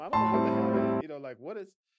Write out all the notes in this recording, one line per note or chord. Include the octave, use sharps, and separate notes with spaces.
A2 A5 C6
G3 C4 E4
A2
G3 C4 E4